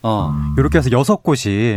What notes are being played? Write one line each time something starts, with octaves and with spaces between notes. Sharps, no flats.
D2